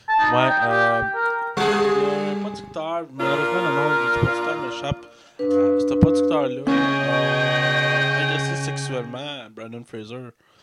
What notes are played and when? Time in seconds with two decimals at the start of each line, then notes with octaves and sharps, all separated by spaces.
0.08 A5
0.20 D#4
0.49 G5
0.68 G4
0.93 G5
1.15 A#4
1.57 G3 G#4
3.20 A#2 D4 F4 A#4
5.39 D4 B4
6.67 C#3 C#4 G#4 C#5 D#5 G5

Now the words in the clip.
Ouais, euh, il y a un producteur, malheureusement le nom du producteur m'échappe. Euh, ce producteur-là a agressé sexuellement Brandon Fraser.